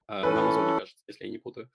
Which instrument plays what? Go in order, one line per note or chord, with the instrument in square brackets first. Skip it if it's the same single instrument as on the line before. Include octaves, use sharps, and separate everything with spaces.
[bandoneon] E3 C#4 A4 [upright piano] B4